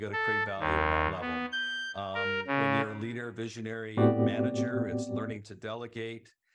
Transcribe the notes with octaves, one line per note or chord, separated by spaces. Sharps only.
A4
D#2
B3
G6
A#4
C#3
A2 B3 C4 F#4 G4 D5